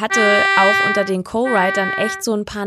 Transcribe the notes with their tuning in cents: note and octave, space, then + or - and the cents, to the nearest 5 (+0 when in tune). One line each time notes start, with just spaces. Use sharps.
G4 +0
G4 -20